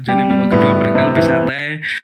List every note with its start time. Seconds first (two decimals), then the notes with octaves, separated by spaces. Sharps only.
0.08 G3 G4
0.30 G3
0.51 A2 B3
0.73 A2
0.95 C3
1.17 E3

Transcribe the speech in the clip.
Jadi Hmm. babak kedua mereka lebih santai,